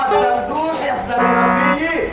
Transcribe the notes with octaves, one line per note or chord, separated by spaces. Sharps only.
G#4 D5 A5
F#3 B3